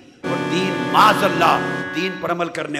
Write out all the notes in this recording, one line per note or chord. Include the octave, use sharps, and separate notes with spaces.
F#2 C#3 F3 F#3 B3 D4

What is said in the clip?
اور دین معذ اللہ دین پر عمل کرنے